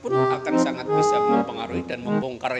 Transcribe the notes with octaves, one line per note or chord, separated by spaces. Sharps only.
C3 G4
F3 C4 D#4
D#3 G#4
G3 A#3 C#4
F2
D#3 G#3